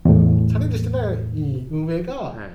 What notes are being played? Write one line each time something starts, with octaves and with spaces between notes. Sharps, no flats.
E2 A2